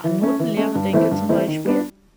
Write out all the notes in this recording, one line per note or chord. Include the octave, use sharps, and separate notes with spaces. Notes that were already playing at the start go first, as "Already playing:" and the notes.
E3
A3 C#4
E3
A3 C#4
G2
E3 A3 C4 E4
G2
E3 A3 C4 E4
D#3
G3 B3 D4